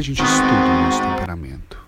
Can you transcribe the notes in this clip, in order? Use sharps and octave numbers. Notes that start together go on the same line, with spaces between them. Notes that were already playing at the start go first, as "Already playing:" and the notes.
D#3 G#3 B3 C4 F#4 C5